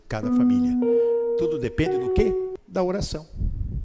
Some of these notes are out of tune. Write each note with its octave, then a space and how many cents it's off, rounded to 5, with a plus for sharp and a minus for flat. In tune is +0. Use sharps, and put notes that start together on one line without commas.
B3 +0
A#4 +5
F#4 +15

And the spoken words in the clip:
cada família. Tudo depende do quê? Da oração.